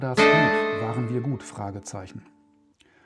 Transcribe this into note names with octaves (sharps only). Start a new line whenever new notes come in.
A3 D4 A4 C5 D#5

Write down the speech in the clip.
das gut? Waren wir gut? Fragezeichen.